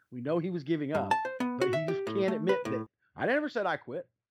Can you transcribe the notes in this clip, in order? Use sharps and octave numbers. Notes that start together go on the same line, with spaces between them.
G2
A5
C5
B3
F#4
E5
G4
A2
A3
B4
A2